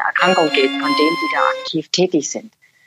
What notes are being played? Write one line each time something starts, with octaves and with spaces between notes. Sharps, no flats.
C#5 F6
C#4 F5
C6
C5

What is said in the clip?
Erkrankung geht, von denen, die da aktiv tätig sind.